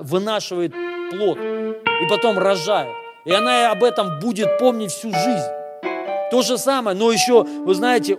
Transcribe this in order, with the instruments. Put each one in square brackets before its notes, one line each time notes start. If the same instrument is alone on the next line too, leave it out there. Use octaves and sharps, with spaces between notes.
[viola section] F4
A3
[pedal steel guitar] A#4
D#5
[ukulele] G#4 D5
A4 D5 F#5 G#5
E4 F#4 C5 G#5
D5 G5
[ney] F#5
D4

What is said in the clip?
вынашивает плод и потом рожает. И она об этом будет помнить всю жизнь. То же самое, но еще, вы знаете,